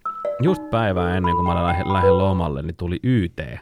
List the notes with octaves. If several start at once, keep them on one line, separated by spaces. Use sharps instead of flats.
E6
D5
D#4
A4
B5
G5
G5
B5
B4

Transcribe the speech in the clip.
just päivää ennen kuin mä lähdin, lähdin lomalle, niin tuli YT,